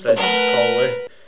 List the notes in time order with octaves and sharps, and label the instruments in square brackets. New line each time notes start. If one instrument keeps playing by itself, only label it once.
[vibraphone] A3 F#5 [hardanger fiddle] A#4 B4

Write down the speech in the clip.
mam. szkoły.